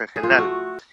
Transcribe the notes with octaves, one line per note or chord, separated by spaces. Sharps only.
G#4
F4
A3
F#4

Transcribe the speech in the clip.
en general,